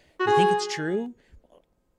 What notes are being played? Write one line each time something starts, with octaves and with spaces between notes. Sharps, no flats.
F#4
G#4